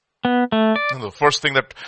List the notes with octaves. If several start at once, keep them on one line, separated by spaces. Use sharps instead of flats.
B3
A3
D5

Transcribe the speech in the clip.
the first thing that,